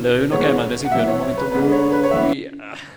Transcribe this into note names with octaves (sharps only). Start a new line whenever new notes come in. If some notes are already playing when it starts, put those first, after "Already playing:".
G#2 E3 G#3 B3 C#5
F#5
F#2 E3 B3 E5
C#5
C#5
B4
G#2 G#3 B3 B4
C#5
B4
C#5
E3 B3 E5